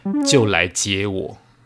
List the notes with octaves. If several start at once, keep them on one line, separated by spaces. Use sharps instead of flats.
G3
D4
C#4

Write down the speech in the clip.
就来接我，